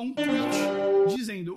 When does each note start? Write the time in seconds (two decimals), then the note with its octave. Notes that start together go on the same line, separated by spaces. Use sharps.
0.17 D4
0.29 C4
0.40 A#2
0.52 G3